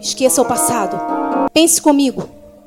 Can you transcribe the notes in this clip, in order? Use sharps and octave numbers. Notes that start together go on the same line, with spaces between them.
E3
A#4 C#5 F5
D#4 F4
C#4 D#4 A4 A#4
F#3 A#3 C4 C#4